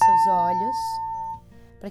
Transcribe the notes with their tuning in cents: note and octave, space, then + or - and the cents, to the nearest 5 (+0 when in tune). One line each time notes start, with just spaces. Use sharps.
A5 +35